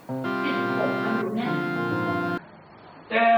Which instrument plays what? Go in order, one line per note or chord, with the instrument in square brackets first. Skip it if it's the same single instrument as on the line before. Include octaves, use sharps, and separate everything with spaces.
[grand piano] C3
[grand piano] C3 [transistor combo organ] G3 C4 F4
[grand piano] A#2
C3
A#2
C3
[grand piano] D3 [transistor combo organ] F3 C4 F4
[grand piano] A#2
G#2
G2